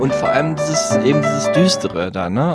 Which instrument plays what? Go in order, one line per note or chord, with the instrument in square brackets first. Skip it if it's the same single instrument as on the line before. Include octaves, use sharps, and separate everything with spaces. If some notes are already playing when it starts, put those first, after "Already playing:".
Already playing: [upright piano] D2 D3 G3 B3
[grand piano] D5
E5
D5
E5
[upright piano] A2 G3 D4 [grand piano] D5
[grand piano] D5
E5
D5
C#5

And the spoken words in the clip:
Und vor allem dieses, eben dieses Düstere da, ne?